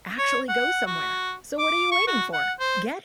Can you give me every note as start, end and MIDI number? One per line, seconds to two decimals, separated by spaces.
0.18 0.38 73
0.49 0.83 78
0.86 1.34 66
1.58 1.89 86
1.92 2.02 85
2.07 2.25 66
2.33 2.53 78
2.60 2.81 72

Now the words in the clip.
actually goes somewhere. So what are you waiting for? Get